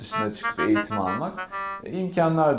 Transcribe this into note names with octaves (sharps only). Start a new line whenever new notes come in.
A3
A#3
A#3
G#3
A3
G3
F#3
G3